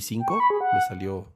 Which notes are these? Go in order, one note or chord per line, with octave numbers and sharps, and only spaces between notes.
G5
C#6
B5
G#4
F#5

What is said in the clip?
5. Me salió